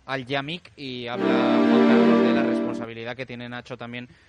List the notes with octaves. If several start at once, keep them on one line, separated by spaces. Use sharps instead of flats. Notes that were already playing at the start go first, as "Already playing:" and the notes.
G3 A#3 D4 E4